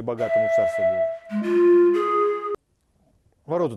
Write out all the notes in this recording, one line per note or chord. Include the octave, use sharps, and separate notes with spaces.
E5
G#3
F4
G#4